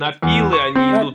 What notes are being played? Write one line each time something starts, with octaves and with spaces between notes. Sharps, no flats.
E2
C#6
C4